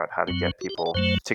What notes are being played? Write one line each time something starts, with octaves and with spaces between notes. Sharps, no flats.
F#2 F#3 C4
F#4
G4
D#5
D5
F#2 F#3 A3 C5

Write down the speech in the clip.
out how to get people to